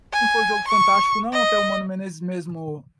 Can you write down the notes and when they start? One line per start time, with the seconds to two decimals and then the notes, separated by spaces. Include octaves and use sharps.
0.13 G#5
0.68 C#6
1.32 D#5